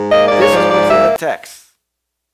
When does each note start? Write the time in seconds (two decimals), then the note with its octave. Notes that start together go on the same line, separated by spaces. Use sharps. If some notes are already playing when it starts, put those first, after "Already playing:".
Already playing: G#2
0.12 A#3 D#5
0.27 G#2 D5
0.42 C#5
0.51 F3
0.56 D5
0.71 G#2 D5
0.90 A#3 E5